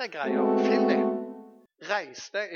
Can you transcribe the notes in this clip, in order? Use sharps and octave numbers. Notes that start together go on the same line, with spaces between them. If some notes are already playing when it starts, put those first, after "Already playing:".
G#3 A3 B3 C4 F#4 A4